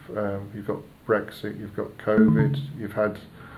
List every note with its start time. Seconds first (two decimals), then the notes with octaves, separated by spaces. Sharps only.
2.18 A3
2.28 D#3
2.39 C#3